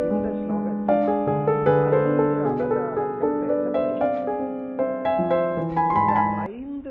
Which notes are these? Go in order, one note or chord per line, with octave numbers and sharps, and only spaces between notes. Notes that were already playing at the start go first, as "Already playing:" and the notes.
Already playing: B3 D4 B4 D5
G#3
G#3
D4 D5 F5
G#4
D3 G#4
A4
D3 G#4 B4
A4 C5
D4
A4
B2 G#4
B4
A4
B3
G#4
D4 A4
B4 D5
B3
C5 E5
C4 D5 F5
G#4
C4
C4 C5 E5
E5 G#5
F3
C5 E5
E3
G#5 B5
C6
G#2 G#5 B5
A5
G#5 B5